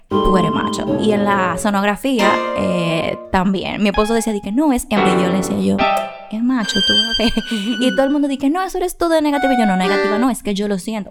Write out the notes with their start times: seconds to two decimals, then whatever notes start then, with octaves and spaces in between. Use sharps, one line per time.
0.11 G#2 G3 A3 C6
0.87 E1 A1 B2 C#5
2.19 A#3 F4 A#4 C5 D5 D#5 C6 D#6
3.94 G#5
4.96 F#2 D3 E3 G3 B3 F#4
5.79 G3 G4 D#5 E5 A5
6.63 G6
7.38 F#6
9.33 F#5
9.82 D4 G4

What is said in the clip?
tú eres macho. Y en la sonografía eh, también. Mi esposo decía que no es hembra. Y yo le decía yo, es macho, tú vas a ver. Y todo el mundo dice, no, eso eres tú de negativa. Y yo, no, negativa no, es que yo lo siento.